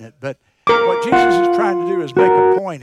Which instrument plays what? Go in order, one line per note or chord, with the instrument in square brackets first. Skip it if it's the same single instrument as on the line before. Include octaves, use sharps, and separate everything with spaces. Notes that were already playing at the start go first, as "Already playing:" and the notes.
[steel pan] A#4 D6
[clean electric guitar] F4 [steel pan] F#5
[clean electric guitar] F#4 A#4